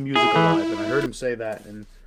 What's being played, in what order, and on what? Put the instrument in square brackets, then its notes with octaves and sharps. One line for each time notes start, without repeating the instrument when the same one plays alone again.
[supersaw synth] E4 [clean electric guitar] G#4
[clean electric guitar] E3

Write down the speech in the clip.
music alive, and I heard him say that, and